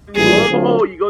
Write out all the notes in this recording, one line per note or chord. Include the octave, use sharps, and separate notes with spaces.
A#1 A2 E3 G3 G#4
D3 F#3 A3 C4 F4